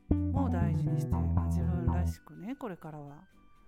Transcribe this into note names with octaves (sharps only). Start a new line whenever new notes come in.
F2 D4
F2 C4
B3
D3 G#3
E3
B2 E3
E2
E2
B2
E2